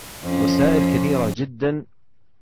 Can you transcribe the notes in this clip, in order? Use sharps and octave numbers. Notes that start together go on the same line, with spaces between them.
F2 C#4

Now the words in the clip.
وسائل كثيرة جدا